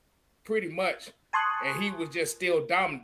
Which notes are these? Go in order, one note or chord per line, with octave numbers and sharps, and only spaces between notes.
G#5 A5 C6 C#6 D#6 F#6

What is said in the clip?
pretty much, and he was just still dominant.